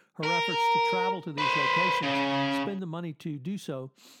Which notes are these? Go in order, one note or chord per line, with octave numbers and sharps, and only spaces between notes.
A#4
B4 C5
C#3